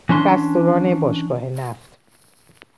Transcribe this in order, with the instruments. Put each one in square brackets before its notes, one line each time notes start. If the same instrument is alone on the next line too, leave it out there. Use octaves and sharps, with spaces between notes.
[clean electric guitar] E3 C#4 D4 C6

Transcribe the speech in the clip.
رستوران باشگاه نفت.